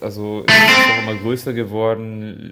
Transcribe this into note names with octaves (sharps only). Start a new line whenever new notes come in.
A3
C4